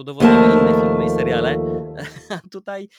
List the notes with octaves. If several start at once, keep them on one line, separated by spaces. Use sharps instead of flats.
D#2 F3 A3 A#4 A5